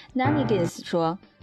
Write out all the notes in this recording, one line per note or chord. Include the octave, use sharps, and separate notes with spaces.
C#2 B2 A#3 D4 G4